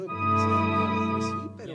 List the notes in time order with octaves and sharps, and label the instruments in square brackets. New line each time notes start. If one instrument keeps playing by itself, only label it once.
[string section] G2 A3 E4 D#6